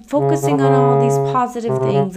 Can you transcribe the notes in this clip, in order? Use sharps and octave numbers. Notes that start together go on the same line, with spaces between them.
C#3
C#3
D3
C#3
C3
C3
C#3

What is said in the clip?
focusing on all these positive things